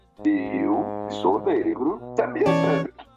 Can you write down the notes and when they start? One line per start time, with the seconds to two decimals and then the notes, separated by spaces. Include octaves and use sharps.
0.20 G#2
2.01 B2
2.46 E3 C#4 C#5 D5 A5